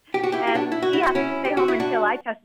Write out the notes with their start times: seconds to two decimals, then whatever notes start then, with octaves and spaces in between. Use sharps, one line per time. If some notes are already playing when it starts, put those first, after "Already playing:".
0.14 G4
0.24 F#4
0.32 E4 G4
0.47 E4 G4
0.55 D4 F#4
0.72 E4
0.82 F#4
0.93 E4
1.03 F#4
1.15 C#4 E4
1.45 G4
1.57 F#4
1.68 E4
1.80 D4 F#4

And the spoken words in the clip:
and she has to stay home until I test